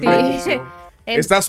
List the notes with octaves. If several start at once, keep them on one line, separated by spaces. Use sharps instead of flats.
F3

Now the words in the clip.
la intención. ¿Estás